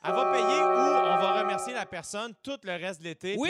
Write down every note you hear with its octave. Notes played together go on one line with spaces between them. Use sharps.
F#3 F#4 G4 D#5 E5 G5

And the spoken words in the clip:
Elle va payer ou on va remercier la personne tout le reste de l'été Oui,